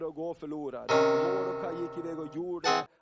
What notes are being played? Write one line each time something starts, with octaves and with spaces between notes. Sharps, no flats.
C3 D#3 C#4
C4 G#4 F#5 A5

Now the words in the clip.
då gå förlorad. Och Mordokaj gick iväg och gjorde